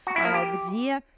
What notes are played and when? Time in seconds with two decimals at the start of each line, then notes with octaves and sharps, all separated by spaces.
0.07 F#4
0.16 E4
0.25 A#3
0.34 G4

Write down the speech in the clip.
а, где